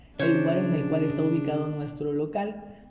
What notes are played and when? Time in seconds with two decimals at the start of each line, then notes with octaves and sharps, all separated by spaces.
0.19 C#3 D4 C5 C#5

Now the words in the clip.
el lugar en el cual está ubicado nuestro local.